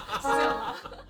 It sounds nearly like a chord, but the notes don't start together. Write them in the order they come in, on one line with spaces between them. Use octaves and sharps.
C#4 A#4 C#5 D#4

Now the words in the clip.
是这样吗？